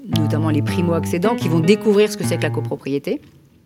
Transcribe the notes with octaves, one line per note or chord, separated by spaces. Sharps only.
A2
G2
B3
B2
G#3
A#2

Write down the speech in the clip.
notamment les primo-accédants qui vont découvrir ce que c'est que la copropriété.